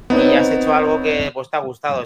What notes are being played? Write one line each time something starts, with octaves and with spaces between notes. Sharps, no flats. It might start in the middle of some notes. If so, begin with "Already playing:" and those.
B3 C4 D#4 C#5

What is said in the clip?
y ya has hecho algo que pues te ha gustado.